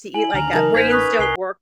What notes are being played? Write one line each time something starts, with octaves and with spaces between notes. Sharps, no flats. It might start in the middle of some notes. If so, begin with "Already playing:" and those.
E4 G#5 F#7
D2 D3 D#3 A#5 F6 F7
C#3 E3 F#3 D#4 A#4 A5
A1 C5 G#6 B6 F7
B4 C#6 D#6 F#6
C2 G#5 C7 G7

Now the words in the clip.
to eat like that. Brains don't work